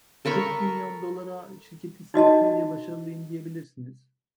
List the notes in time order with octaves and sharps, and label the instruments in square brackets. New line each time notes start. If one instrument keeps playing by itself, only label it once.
[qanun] A4 A#4 B5 C#6
[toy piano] D#4 F#4 D#5 A5